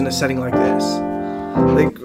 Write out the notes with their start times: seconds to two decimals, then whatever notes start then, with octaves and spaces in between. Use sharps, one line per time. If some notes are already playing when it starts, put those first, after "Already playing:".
Already playing: F2 C3 F3 B3
0.52 F3 A3 D4 G4
1.55 E2 C3 E3 G3 C4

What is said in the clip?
in a setting like this? Like,